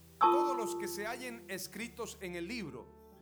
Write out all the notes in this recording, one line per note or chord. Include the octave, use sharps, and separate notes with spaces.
F4 A#4 A5 C#6 D#6 E6